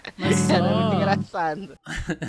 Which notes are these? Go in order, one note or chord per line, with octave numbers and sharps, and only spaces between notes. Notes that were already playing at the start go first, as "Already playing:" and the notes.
G#2 D3 E3 F#3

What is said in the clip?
Mas só... Era muito engraçado.